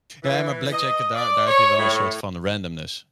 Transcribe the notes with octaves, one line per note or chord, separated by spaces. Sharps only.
E3
D#5
D5
C#5
A2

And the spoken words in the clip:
Ja, maar blackjack, daar, daar heb je wel een soort van randomness.